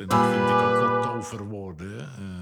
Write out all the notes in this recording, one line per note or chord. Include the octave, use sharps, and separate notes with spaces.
A#2 G3 B4 G#5 B5 D6 E6